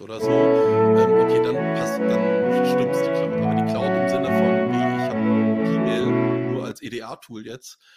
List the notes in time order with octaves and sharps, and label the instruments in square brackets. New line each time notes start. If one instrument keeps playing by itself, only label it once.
[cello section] B2 A3 C#4 E4 [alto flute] A4
[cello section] A2 F#3 A3
B2 B3 E4
[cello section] E3 A3 C#4 F#4 [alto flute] C#5
[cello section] F#3 A3 C#4 E4 [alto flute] B4
[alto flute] B4
[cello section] C#3 F#3 B3 F#4
E3 C#4 E4
A2 E3 A3
[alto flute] F#5
F#5
E5
[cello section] F#3 C#4 F#4
A2 F#3 C#4 F#4
[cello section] B2 B3 F#4 [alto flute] F#5
[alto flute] E5
F#5
E5
[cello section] A2 A3 C#4 E4 [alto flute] C#5
[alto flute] B4
A4
A4
[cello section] E3 A3 C#4 [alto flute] A4
[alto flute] F#4
[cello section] B2 A3 C#4 E4